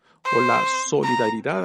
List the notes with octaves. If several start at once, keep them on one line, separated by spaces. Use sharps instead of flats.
C5
A#5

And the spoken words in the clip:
o la solidaridad